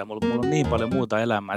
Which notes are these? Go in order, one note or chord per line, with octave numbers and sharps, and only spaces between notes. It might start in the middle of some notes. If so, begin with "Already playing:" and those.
A#3
F#4
D#2
D5
G3